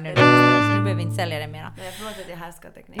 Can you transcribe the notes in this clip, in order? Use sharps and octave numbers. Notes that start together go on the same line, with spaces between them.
B2 D4
A2